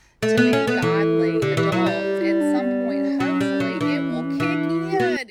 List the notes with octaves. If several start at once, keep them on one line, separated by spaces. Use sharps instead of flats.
A3 A4
B3
C#4
B3
E3 A4
A4
D3 G4
E3 G4
F#3 E4
G3
G4
E4
D4
B3
C#4
F#3
G3
F#3
E4
E3 D4
C#4
B3
C#4
E3 D4
E4
G4
B3 F#4